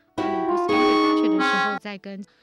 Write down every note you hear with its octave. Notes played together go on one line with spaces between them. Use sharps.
E4 F#4 G4
F4
D#4 G#4 G5 C#6
C4 C#4